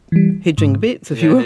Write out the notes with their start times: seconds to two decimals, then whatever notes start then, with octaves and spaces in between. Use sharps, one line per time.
0.12 E3 G3
0.58 G#2